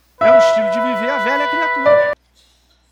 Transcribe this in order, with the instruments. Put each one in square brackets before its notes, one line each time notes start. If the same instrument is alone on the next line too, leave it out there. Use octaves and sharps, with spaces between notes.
[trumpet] B4 [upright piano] E5
[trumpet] B4
[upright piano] D5